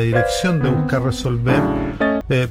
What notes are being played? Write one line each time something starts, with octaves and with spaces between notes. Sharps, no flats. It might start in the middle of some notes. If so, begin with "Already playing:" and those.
B4 C5 D5 F5 G#6
B3 C4
A2 C#3 F#3 D4
A3 C#4 D#5 D#6 A6